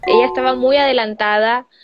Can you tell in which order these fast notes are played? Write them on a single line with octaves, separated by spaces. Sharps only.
F#5 F#4 C6 A5